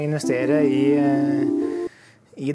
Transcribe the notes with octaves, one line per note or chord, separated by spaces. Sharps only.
C4 E4
D4
C4
D4
D4
D4 F4
E4 G4
F4 A4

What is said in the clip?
investere i i